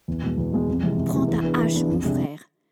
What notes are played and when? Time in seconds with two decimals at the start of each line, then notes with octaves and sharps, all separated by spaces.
0.08 E2
0.23 B2 G#3
0.38 E2
0.52 B2 G#3
0.68 F2
0.83 C3 E3 G#3
0.98 F2
1.13 C3 E3 G#3
1.28 E3
1.43 B3 D4 G#4 B4
1.58 E3
1.73 B3 D4 G#4 B4
1.89 F2
2.03 C3 G#3 D4 G#4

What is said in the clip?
Prends ta hache, mon frère,